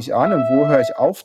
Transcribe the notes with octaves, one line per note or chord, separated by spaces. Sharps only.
E5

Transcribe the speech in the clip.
ich an und wo höre ich auf